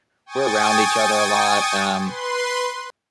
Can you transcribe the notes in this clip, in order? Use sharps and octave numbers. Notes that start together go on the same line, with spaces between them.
G5 G#5 C#6 D#6 A6
B4 C6